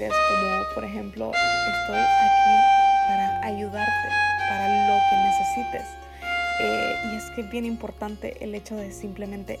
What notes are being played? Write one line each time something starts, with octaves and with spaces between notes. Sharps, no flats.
D#5
F5
G5
G#5
G#5
G5
F5